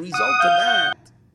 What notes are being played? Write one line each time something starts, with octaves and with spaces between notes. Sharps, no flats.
F#5 D#6
F5 G6
F#5